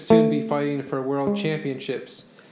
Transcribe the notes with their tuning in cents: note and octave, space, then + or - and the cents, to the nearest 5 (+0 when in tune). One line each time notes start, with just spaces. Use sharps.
A3 +20
G#3 -35